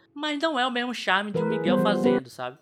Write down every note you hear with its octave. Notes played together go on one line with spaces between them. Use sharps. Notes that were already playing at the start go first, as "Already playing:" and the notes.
E3 A#4 B4
G#4
G3 B3 C5
F3
B3 G4 B4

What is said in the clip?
Mas não é o mesmo charme de o Miguel fazendo, sabe?